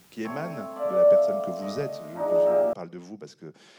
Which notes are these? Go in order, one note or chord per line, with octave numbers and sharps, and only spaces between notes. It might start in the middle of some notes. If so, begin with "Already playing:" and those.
A3 C4 C#5
C5 D5 E5 F5
D#5
F3 D4 D#4 G#4
A#2 G4 E5